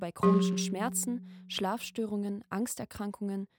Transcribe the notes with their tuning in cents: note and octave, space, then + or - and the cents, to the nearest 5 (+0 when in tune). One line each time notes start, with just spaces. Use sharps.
F#3 -15 G4 +20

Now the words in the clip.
bei chronischen Schmerzen, Schlafstörungen, Angsterkrankungen,